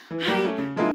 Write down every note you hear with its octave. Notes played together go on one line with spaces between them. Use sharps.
E3
F#3 G3 A#3
A3 C#4
C#3
F3 G#3 A#3 E4 F4